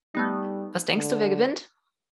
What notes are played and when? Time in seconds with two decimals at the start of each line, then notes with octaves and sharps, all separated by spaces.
0.15 G3 A3 B3 D#4
0.95 D3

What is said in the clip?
Was denkst du, wer gewinnt?